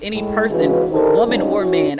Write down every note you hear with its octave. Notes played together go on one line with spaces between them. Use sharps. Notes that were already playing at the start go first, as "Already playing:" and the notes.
A2 G#3 A3
F2 C#3 E3 G#3 F#4 B4
D4 D#4 G4 A4 A#4 C5
D3 F3 G3 G#3 C#4 D#4
C#4 E4 F#4